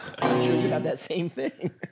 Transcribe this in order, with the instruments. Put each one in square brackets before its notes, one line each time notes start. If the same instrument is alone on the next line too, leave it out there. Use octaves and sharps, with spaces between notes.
[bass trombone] B2 [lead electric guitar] D#3 [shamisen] C4 C#4 G5